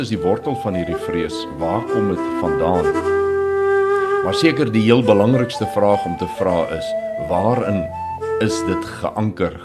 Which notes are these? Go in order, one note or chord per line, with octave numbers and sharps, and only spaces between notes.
A4
G5
E5
G4
A4
E4
E4
G4
E4
G4
A4
G4
E4
G4
B4
D5
A5
G5
G5
A5
D5
E5
D5
G5
E5
A5
A4
E4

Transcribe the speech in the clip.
is die wortel van hierdie vrees? Waar kom dit vandaan? Maar seker die heel belangrikste vraag om te vra is, waarin is dit geanker,